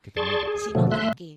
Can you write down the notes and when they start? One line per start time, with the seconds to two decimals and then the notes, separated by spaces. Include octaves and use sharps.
0.17 G#4 D5 A5 C6 C#6
0.47 G#4
0.75 B2 D3 F3 F#3 A3
0.91 A3 E5 C6 F#6